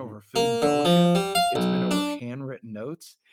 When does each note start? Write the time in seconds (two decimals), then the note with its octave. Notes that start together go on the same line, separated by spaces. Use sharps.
0.36 A#3
0.62 D3
0.85 F3
1.15 G3
1.35 F5
1.55 B1
1.91 D4